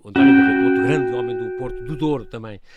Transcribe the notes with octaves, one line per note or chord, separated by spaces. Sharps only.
C#4 F#4 G5